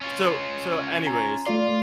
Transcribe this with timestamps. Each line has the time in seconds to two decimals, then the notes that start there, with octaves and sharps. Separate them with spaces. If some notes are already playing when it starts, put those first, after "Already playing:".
0.01 C#4 F4
1.07 G#5 A#5
1.47 A3 F4 D5 F5 C6